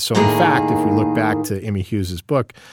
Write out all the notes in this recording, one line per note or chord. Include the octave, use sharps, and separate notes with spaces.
D#2 A2 D#3 A#3 G#4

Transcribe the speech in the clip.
So, in fact, if we look back to Immy Humes's book,